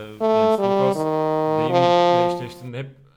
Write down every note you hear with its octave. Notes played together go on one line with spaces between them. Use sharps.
A3
G3
D#3
F3